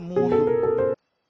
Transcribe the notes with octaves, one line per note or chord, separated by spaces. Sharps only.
B2 G#4
A4
A#4
A4
C5